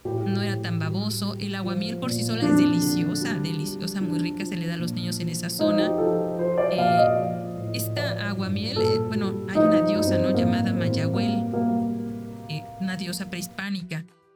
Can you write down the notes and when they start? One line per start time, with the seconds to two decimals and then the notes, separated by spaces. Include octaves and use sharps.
0.05 A2 G4
0.44 A2
0.83 G3
1.23 G3
1.64 F3
2.03 A#2
2.42 F2 D4
2.82 D3
3.21 G3
3.61 G3
4.00 F3 D4
4.40 F3
4.79 A#2
5.20 F3
5.58 F3 D#4
5.79 G4
5.98 F3 A4
6.38 F3 C5
6.58 D5
6.78 A#2 F5
6.97 D#5
7.17 F3
7.57 A2
7.96 F3 D5
8.36 G2
8.76 A#2 A4
9.15 G3
9.54 F3 D#4
9.94 G2
10.07 C4
10.34 A2 A#3
10.73 A2 C4
11.13 G3 A#3
11.53 G3 A#3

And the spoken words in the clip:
No era tan baboso. El aguamiel por sí sola es deliciosa, deliciosa, muy rica. Se le da a los niños en esa zona. Eh, esta aguamiel, eh, bueno, hay una diosa, ¿no? Llamada Mayahuel, una diosa prehispánica.